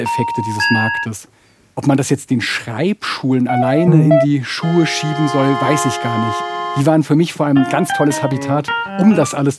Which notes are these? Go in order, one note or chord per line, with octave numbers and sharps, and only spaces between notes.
A#5
A5 G#6 E7 F7
F#5
E5
D#3
E5
F4 G#4 C6
F4
G5
D#4
C#3
A#4
G3
G#3
D6